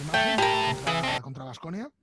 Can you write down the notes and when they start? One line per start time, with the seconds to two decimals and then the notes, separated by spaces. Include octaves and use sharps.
0.14 A3 G5
0.38 A2 G4 A#4
0.87 E3 G#4
1.03 C4 D4